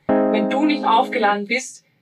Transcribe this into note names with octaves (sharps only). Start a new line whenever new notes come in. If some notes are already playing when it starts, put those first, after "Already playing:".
G#3 C4 D#4 E5 G#5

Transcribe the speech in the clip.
Wenn du nicht aufgeladen bist,